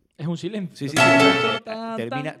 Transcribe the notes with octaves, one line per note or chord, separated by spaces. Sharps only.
C#4 E5 A5
A4